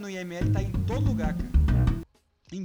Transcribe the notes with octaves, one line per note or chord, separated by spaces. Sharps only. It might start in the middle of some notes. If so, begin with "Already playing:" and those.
G#2
A1
F#2
G#2
A3
F3
B3
D2
B1
E4